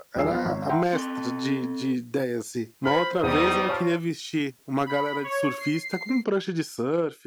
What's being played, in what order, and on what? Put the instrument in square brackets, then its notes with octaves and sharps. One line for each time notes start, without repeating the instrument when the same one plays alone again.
[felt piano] D#1 F3 D4 G#4 E6 C7
B3 F4
G#1 C#5
E5 F#5 G5 A#5 C6
[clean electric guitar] C4 A4 G5
[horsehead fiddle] C5 [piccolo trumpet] B5 [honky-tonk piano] F6
[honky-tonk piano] E2 [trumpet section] G3 D#6 [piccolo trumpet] D#4
[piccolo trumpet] F4 [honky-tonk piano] C#5 A5 F6
[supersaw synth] B5
C#5
C7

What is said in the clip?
Era a mestra de, de ideias, assim. Uma outra vez ela queria vestir uma galera de surfista com um prancha de surf